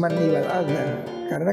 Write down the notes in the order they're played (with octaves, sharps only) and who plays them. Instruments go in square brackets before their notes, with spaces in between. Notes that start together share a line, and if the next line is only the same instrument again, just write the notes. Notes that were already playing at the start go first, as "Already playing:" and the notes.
[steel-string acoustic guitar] G3
B4
G3
G4
G3
D3 G4
D#2
D#2 F4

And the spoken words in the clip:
mani wal karena